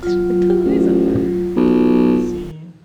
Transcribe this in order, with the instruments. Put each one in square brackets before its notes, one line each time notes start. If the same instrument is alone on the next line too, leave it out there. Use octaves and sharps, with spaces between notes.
[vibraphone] F#3 F4
[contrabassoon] A1
B1